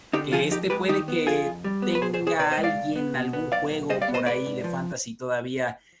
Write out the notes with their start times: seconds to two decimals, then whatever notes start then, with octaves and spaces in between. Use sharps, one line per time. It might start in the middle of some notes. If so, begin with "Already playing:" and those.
0.13 D3 D#4 G4
0.33 F3 F4 G#4
0.51 F2 D#4 G4
0.70 G#3 G4 B4
0.88 D#3 D#4 G4
1.08 B3
1.27 F2 F4 G#4
1.46 F2
1.64 G3
1.82 B3
1.95 B4
2.01 B2 G#4 C5
2.14 G#4 C5
2.21 B2
2.27 G#4 C5
2.39 B2 B4 D5
2.52 C5 D#5
2.58 G#3
2.64 D5 F5
2.77 C2
2.96 B3
3.14 B2
3.33 B3
3.52 B1 D5 F5
3.70 B1
3.90 G3 C5 D#5
4.02 D5 F5
4.08 B3
4.14 C5 D#5
4.26 G#2 B4 D5
4.46 G#2
4.64 F3